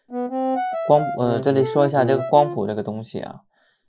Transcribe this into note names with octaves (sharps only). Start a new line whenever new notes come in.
B3
C4
F#5
E5
F5
C3
A2
A4
E4
A#2
E5
F4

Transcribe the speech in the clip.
光呃，这里说一下这个光谱这个东西啊，